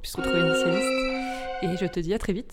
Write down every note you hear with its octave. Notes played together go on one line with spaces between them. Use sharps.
C4 F#4 A#4 F6
E6 B6 D7
C5 F#5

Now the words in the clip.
puisse retrouver Initialiste. Et je te dis à très vite.